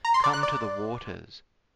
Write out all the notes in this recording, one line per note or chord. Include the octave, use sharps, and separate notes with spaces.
A#5
C6
D5
F#6
D5